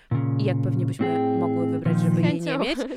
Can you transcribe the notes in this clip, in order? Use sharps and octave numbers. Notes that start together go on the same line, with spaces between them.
A#2 C#3
A2 C4 G#4 G5
A#2 D#3 F3